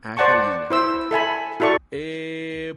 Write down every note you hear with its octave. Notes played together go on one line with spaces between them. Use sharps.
C5 D5 F#5 A5 C#6
E4 C5 E6
A4 E5 G#5 B5
E4 F#4 A4 D5 C#6